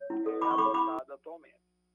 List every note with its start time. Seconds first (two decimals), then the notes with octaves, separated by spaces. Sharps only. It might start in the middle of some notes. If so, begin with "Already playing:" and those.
Already playing: C#5
0.10 E4
0.26 A4
0.41 E4 B5 D6
0.51 C#6
0.58 A4 B5 D6
0.74 E4 B5 D6